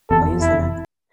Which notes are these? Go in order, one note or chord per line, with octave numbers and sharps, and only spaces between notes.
F1 E2 C3 A4
E4